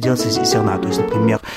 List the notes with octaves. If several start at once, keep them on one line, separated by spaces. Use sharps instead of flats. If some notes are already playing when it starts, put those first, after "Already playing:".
B2 D#4
A3 E4
B2 F#4
A3 G4
F#3
F#3
G#4
A#3 A4
F3 B4
A#4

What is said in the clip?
делается из зерна, то есть, например,